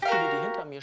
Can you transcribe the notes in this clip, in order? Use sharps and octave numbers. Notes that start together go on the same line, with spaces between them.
F#4 G4 A#4 F5